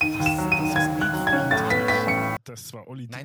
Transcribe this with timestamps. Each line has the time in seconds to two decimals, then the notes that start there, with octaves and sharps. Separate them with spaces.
0.01 D#3 D#7
0.20 D#2
0.26 E7
0.38 F#3
0.52 D#7
0.58 D#3
0.76 D#2 G#6
0.95 D#3
1.01 F#6
1.14 F#3
1.27 G#6
1.33 C#4
1.51 A2 A6
1.70 B3 B6
1.88 A2 B6
2.07 A1 C#7